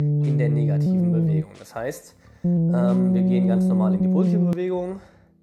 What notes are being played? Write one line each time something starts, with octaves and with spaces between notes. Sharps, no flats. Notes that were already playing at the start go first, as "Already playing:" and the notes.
Already playing: D3
F#3
F3
E3
D#3
F3
E3
F3
F#3
F#3
F3